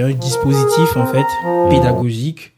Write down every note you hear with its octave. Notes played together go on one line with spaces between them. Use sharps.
F3
A#4
G#4
A#4
C4
A#5
F3
F#2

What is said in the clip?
un dispositif, en fait, mmh. pédagogique